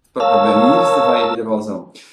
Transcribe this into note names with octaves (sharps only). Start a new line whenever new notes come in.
A#4 C#5 F5 A5 E6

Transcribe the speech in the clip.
bei mir ist es wieder mal so,